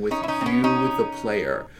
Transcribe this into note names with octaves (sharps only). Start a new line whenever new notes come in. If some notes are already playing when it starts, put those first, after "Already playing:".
C#4 D#4
E4
C#4 D#4
C4
B3 C#4
C#4 D#4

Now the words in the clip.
with you, the player,